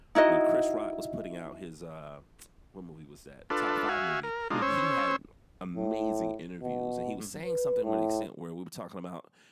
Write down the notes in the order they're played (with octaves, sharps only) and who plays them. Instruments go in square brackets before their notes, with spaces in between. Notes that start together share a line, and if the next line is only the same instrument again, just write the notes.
[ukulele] D#4 E4 F#4 D#5
[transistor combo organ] D4 F4 A4 B4
F#4 E5 F5 G#5
A#4
G#3 D4 D#4 F4
C#4 C5 C#5 E6
[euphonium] A2
B2
B4
A2